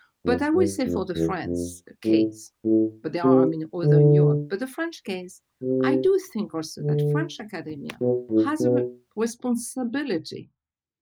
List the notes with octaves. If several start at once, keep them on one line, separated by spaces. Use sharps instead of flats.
F2
G2
F2
E2
F2
A2
A2
C3
D3
C3
D3
B2
A2
B2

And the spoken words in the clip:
But I will say for the France case, but there are, I mean, other in Europe, but the French case, I do think also that French academia has a responsibility.